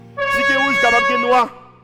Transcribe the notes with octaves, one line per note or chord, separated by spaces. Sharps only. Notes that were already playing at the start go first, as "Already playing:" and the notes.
C#5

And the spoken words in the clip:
Si il rouge, capable de noir.